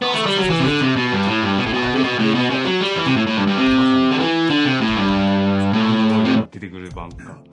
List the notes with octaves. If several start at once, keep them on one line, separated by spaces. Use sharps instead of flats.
B3
A3
G3
F#3
E3
C3
D3
C3
B2
G2
A2
G2
B2
A2
B2
C3
B2
A2
B2
C3
F#3
G3
E3
C3
A2
A2
G2
G2
C3
D3
E3
D3
C3
A2
G2
A2
C3